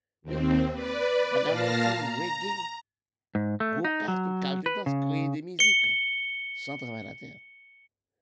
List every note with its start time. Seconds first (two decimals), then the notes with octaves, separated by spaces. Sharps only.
0.23 D#2 C4
0.73 B4 D5
1.48 A#2 F5 A5 F6 A#6
1.93 A#5
3.35 G#2
3.60 A3
3.85 D#4
4.08 F#3
4.66 B4
4.86 C#3
5.59 C#7 G7